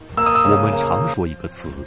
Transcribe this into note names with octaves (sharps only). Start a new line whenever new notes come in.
A#3 E6
D#6
E6
C#3
A#3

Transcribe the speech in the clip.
我们常说一个词